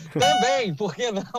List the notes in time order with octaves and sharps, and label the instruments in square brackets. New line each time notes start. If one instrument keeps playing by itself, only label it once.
[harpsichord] F#5